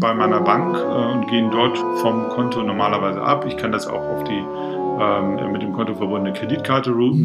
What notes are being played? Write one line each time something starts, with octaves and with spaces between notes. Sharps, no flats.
F3 F#3 F#4
G#3 G#4
A3
B3 B4
A2 C#4 C#5
A2
F3 B3 B4
A3
A2
A2
D3 A3 A4
D4
F#3
D4
D2
D2
D3
F#3
D2 C#4
D2
F#3
A3
G#2 D4
G#2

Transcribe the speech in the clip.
bei meiner Bank äh, und gehen dort vom Konto normalerweise ab. Ich kann das auch auf die ähm, mit dem Konto verbundene Kreditkarte routen, mhm.